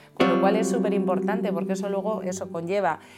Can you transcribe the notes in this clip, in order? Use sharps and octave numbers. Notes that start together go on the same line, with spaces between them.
F#3 G3 C4 F4 F#4